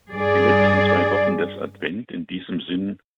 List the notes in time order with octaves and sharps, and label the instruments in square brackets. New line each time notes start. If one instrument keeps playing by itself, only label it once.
[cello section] G2 G#4 D5